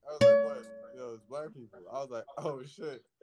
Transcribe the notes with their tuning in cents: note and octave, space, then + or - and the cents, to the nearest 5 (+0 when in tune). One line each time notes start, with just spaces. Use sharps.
C#5 +30